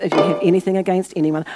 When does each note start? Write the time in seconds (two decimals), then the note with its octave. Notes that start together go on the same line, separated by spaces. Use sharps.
0.12 F4
0.15 B4
0.18 D5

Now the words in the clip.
if you have anything against anyone.